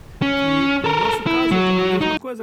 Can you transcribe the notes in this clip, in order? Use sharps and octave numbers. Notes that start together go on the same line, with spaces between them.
C#4
A4 A#4
E4
F#3
D#4